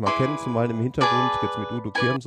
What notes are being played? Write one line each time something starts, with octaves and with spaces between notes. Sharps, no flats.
E4 G#4 B4 D5 C6
G#4 B4 D5 A5
E4 B4 D5 G#5